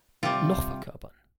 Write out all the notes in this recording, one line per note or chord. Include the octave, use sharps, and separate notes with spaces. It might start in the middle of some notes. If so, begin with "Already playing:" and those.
C3 G3 F4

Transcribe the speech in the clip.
noch verkörpern.